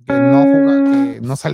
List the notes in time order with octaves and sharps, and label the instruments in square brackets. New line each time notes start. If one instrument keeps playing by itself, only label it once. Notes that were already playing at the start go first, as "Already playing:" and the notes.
[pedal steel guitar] C#4